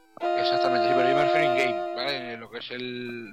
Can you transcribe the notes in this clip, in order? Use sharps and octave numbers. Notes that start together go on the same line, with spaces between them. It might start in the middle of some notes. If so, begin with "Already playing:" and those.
F4 D#5